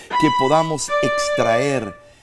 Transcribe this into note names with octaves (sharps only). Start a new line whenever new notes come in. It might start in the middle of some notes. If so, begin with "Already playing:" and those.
B5
D5